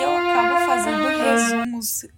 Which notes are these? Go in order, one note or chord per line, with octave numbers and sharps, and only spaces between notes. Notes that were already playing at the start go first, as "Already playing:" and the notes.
Already playing: F4
D#4
A#3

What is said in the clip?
eu acabo fazendo resumos